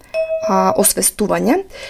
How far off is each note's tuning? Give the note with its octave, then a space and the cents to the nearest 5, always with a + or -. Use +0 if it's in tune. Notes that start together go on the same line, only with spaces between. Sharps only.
E5 -45